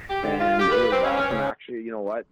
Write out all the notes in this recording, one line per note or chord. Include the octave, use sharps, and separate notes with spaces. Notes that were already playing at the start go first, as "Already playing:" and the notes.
G4
D3
F4
G4
B4
C4
C#4
C#4
C#3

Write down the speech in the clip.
and it was awesome. Actually, you know what?